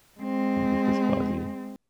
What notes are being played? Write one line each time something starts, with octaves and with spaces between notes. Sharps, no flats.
G#3 C4